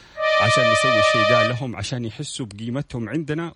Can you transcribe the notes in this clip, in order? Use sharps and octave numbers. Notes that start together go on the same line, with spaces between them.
D5 D#5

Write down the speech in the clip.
عشان نسوي الشيء ده لهم عشان يحسوا بقيمتهم عندنا.